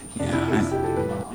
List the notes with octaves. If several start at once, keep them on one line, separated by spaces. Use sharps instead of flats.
F2 C3 F3 D4
E4
D4
G4
A4
A2 E3 G3 B4